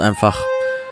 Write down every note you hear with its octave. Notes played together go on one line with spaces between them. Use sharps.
A#5
G#5
C6
C5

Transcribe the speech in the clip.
einfach,